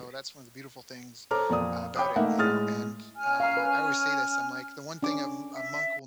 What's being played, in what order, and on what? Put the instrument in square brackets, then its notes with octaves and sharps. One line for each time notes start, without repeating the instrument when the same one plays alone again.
[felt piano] A4 C5 C#5 A#5 D6 F6
F2 A#2 D5 D#6
C#5 G5 B5 D6 D#6
A3 A#3 D#4 A#4 E5 F#5
A2 G#3 D#6 F6 A6
[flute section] C#4 G#5 F6
[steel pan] F5 A#5
B4
C#4 D4 D6
[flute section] E5